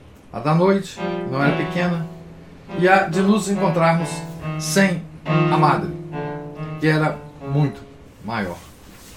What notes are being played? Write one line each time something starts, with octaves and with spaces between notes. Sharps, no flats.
F3 G3
E3 F#3
F3 G3
F#3 G#3
E3 F#3
D3 E3
D#3
D#3 F3
D3 E3
D#3
D3
C#3